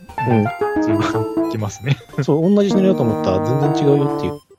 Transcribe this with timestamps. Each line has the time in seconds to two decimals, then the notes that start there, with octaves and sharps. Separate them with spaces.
0.18 A5
0.31 G5
0.46 F5
0.61 G#4
0.76 D#4
0.90 E4
1.14 A4
1.37 E4
2.71 D#3 A#3 D#4
3.63 E4 F#5
3.98 D3